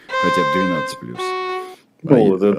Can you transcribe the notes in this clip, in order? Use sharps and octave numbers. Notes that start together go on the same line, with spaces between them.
C5
F#4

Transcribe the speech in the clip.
хотя бы 12+. Ну, а, да.